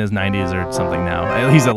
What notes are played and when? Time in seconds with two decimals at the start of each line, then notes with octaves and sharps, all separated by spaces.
0.19 C4
0.37 C3
0.56 C3
0.74 F3
0.92 C4
1.11 C3
1.24 C#5
1.28 C3 C5 D#5
1.47 F3